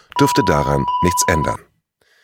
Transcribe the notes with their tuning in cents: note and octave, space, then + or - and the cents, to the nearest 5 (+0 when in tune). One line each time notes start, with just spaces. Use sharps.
B5 -15
B5 +10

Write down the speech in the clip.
dürfte daran nichts ändern.